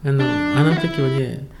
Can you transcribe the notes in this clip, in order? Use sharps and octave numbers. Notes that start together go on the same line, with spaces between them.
D4
F#4
E4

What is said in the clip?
あのあの時はね